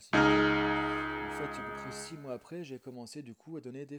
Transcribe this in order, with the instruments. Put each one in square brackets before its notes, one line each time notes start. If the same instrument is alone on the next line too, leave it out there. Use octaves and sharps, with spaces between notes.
[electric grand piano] C#2 D#4 G#4 A#5 F6